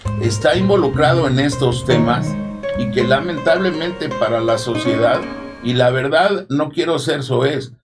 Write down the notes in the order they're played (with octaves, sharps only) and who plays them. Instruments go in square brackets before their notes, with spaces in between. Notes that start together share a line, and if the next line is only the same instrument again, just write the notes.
[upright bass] G#2 [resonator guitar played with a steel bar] C5
[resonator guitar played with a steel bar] A#4
A#4
[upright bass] A#2
[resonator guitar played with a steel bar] C5
[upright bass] C#3 [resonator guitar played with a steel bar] A#4
[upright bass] C#3
C3
[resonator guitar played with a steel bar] A#4
[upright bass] A#2
[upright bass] C3 [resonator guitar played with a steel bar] C5
[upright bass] C#3
C#3
[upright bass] D#3 [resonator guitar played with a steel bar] C#5
[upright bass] F#3
[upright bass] G#3 [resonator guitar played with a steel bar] C5
[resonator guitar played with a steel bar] C#5
[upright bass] G#3
[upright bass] G#3 [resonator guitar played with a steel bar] C5
[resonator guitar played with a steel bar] C5
C#5
C5
A#4
C5
C5
D#4
C#4
G#3
A#3